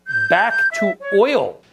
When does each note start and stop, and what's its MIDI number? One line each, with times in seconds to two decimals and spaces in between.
0.07 0.46 91
0.50 0.67 91
0.71 0.91 76
1.01 1.15 73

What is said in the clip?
back to oil.